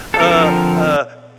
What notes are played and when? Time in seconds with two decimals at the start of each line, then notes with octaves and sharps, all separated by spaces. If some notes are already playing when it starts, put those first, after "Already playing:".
0.14 A4
0.20 D3 F3 C4 A#4